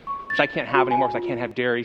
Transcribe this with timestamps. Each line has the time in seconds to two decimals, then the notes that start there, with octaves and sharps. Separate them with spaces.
0.07 C#6
0.30 A6
0.74 F#4
0.91 G#5
1.15 F4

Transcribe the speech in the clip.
which I can't have anymore because I can't have dairy.